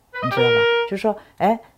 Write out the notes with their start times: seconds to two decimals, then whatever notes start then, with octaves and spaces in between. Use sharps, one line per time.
0.14 B4
0.22 D#5
0.29 G4
0.37 A#4